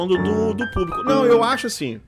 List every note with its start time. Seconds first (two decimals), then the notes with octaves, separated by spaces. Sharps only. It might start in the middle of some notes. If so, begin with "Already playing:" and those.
0.15 F#2 D3 F#3 A6
0.61 G6
0.76 D6
0.92 D#6
1.07 D3 A3 C4 D6
1.30 D6
1.53 A6